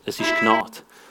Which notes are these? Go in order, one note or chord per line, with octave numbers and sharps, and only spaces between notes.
E4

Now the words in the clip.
Es ist Gnade.